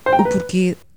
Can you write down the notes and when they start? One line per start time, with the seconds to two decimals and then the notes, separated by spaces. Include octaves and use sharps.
0.06 C5
0.13 G5
0.19 A#5
0.25 B4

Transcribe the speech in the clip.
o porquê